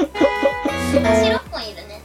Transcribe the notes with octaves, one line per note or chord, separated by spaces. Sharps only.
G#4 B4
F2 B3 E4 C#5 D#6
F3 A3 A#3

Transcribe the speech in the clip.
足6本いるね。